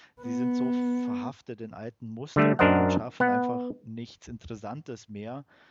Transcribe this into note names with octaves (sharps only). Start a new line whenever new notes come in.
B3
D3 G3 A3
F#2 D4 A#4 C5 D#5 F#5
B3 F#5